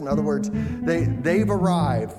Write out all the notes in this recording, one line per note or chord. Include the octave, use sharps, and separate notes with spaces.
D2 D3 G#3
E1 D2 D3 A3
B3
B3
A1 A2 C4
C4
B3
A3
A1 A2 G#3
F3
B1 A2 E3